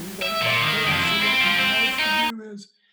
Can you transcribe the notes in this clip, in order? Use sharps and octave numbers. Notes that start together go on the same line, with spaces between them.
E5
A#2
D#3
F2
E4
C4
F3
C4
D#4